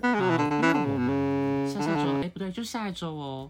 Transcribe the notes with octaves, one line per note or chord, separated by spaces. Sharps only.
B3
G#3
F#3
E3
D3
D3
E3
D3
C#3
B2
C#3
D3
E3
D3
C#3